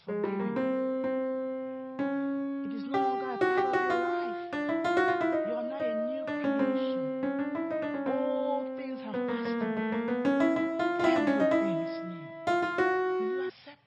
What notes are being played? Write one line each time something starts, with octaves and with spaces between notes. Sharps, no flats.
G#3
G3
A#3
C4
C4
C#4
G4
F#4
G4
F#4
F4
D4
E4
F4
F#4
F4
E4
D#4
D#4
D4
C#4
C4
C#4
D4
E4
D#4
D4
C#4
C4
B3
A#3
A#3
A3
A3
A#3
B3
C#4
E4
E4
F4
F4
E4
D4
C#4
D#4
E4
F4
F4
F#4